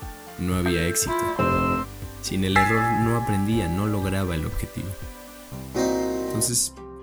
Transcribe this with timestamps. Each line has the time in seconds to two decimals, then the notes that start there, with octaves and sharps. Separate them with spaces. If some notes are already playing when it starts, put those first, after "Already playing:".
0.66 A4 G6
1.08 E4 F4
1.39 F1 C4 C6 E6
2.56 G#5 E6 G#6 A6 B6 C7
5.75 A#2 C4 D#4 E4 F#4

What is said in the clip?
no había éxito. Sin el error no aprendía, no lograba el objetivo. Entonces